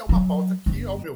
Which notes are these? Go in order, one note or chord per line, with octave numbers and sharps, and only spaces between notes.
F#3
G1